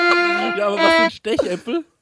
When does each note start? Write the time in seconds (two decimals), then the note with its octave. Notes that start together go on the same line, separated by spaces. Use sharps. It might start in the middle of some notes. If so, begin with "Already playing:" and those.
Already playing: F4
0.78 E4